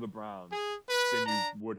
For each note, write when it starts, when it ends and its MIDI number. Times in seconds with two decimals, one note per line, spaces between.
0.52 0.74 68
0.89 1.21 71
1.26 1.49 62
1.26 1.49 82